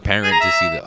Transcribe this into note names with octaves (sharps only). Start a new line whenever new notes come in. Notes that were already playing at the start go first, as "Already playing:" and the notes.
G#4
A#5
E5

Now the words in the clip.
parent to see the